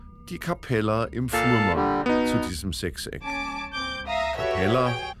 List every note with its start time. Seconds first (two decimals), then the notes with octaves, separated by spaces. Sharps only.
1.33 A#2 A4 F5 A5
1.75 D3 G3
2.06 B2 B3 D#4
3.22 C#4 G#5 A5 D6
3.72 C4 D6 G6
4.06 E5 F5 A#5 D#6
4.36 F#4 G4 A4 B4 C#5 E5
4.84 G#4 C#5 G5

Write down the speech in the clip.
die Capella im Fuhrmann zu diesem Sechseck. Capella